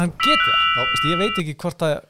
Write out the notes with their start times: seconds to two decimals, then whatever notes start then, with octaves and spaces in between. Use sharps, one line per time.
0.20 E6 B6 D7 F7 F#7
0.40 F#6